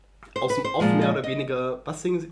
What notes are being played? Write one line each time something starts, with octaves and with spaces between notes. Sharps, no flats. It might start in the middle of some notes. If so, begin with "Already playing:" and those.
C5
B4
C5
A#2 F3 G#3
D#5
D#5